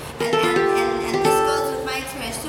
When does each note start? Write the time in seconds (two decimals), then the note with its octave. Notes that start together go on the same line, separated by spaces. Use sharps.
0.20 A#4
0.33 A4
0.43 F4
0.56 G4
1.14 G4
1.25 A4